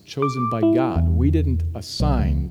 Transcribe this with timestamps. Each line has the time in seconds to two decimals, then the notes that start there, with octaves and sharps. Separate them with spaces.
0.22 D6
0.63 E4
0.96 E2
2.00 B1
2.19 C#2